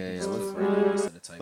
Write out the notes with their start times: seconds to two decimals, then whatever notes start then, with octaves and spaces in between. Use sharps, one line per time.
0.17 G3
0.56 G3 G#3 F#4 G#4